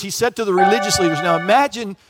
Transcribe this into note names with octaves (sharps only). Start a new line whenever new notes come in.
C#5 D5 F#5 G5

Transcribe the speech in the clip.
he said to the religious leaders, now imagine